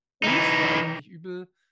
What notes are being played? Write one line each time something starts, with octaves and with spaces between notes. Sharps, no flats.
E3 D#4